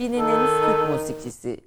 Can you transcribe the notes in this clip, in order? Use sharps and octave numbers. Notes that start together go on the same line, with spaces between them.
D#3 D#4 A4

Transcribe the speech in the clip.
bir nineniz Türk musikisi